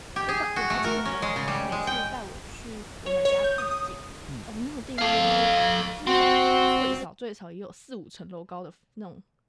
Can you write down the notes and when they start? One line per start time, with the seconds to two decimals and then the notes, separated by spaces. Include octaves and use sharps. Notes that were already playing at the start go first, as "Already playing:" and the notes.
0.16 G4
0.29 G#4
0.56 F#4
0.70 A3
0.84 A#4
1.05 C#4
1.22 G#3
1.36 C#3
1.48 G3
1.72 G#3
1.87 G5
3.06 C#5
3.25 C#5
3.44 G6
3.58 D#6
3.71 D#6
4.99 A4 F5
6.07 C4 F#4